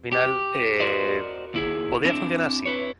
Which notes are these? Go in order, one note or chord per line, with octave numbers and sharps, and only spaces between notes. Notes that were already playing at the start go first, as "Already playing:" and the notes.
G4
F#4 A#4 C5 D5 D#5
D#2 E4 G#4
C4 D4 E4
E4 B4 C#5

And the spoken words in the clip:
final, eh, podría funcionar así,